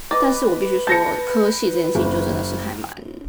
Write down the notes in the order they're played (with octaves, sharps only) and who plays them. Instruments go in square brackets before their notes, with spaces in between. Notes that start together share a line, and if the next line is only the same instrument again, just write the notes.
[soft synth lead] B4 [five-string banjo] D5 D#5
[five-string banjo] A5 [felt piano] G6 A#6 C#7
[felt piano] F#1